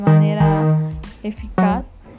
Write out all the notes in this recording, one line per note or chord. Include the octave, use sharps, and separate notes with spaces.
D#3
D#3
F#3